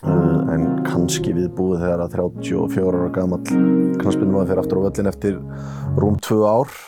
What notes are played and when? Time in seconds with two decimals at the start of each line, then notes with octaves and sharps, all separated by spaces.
0.02 C3 D#3 F#3 C4 F4
0.61 C3 D#3 F#3 C4 F4
1.18 A#1 A#2 F3
1.76 A#1 A#2 F3
2.34 A#2 G#3 C#4
2.92 A#2 G#3 C#4
3.50 C#3 F#3 C4 D#4 A#4
4.08 C#3 F#3 C4 D#4 A#4
4.65 C#2 C#3 G#3
5.23 C#2 C#3 G#3
5.81 F#2 C#3 G#3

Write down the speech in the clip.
uh, en kannski viðbúið þegar að 34 ára gamall knaspindum að fyrir aftur á völlin eftir rúm tvö ár.